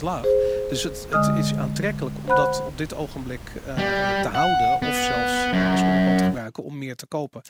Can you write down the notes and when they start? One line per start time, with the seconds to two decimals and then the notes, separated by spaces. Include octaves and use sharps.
0.24 G#4 C5
1.12 D3 G#3 D#5 D#6 F6
2.28 C5 F#5 B5 F#6
3.78 G3
4.35 F#5
4.82 B3
5.53 F#2